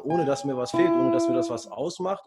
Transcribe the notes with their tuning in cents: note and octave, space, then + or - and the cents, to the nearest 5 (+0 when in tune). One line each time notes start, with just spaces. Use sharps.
G#5 -45
E4 +30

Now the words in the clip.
ohne dass mir was fehlt, ohne dass mir das was ausmacht